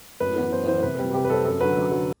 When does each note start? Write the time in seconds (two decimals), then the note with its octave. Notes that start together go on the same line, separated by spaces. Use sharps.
0.20 F#2 B4
0.36 E3 B3
0.52 F#2 C5
0.67 E3 B3 C5
0.83 C3 B4
0.99 G3 C4
1.14 C3 G4
1.25 B4
1.30 G3 C4 A4
1.45 F#2 A4
1.61 D3 F#3 B4
1.77 F#2
1.91 D3 F#3